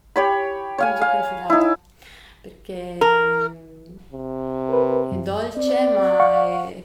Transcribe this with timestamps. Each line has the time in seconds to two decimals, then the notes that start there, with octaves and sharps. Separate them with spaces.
0.16 G4 C#5 B5
0.78 C#5 F5 G#5
1.01 F5
1.50 D#4 E4
3.01 A#4
4.13 C3
4.69 A#4 B4
5.12 F#2
5.57 C4 D5
6.20 F5 F#5 C#6